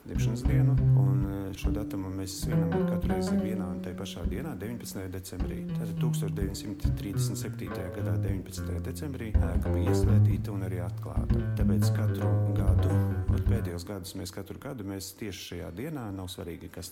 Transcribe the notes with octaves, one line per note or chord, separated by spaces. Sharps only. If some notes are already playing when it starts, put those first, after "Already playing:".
C3
B2
C#3
C3
C3
C#3
D3
D#3
E3
F#3
F3
F3
F#3
G3
F#3
F#3
F3
E3
D#3
D3
C#3
B2
A#2
G#2
A2
G#2
F#2
F2
F2
E2
E2
F2
G2
G2
G#2
A2
A#2
A#2
A2
G#2
A2
G#2
G2
G#2
E2
F2
F#2
G2
F#2
G2
F#2
G2
F#2